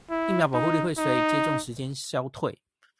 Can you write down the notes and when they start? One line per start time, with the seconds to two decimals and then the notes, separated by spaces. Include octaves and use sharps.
0.10 E4
0.54 D#4
0.98 D#4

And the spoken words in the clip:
疫苗保护力会随接种时间消退，